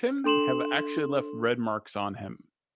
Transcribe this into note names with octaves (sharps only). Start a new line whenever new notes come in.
D4 A4 C6 E7 F#7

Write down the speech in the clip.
him have actually left red marks on him.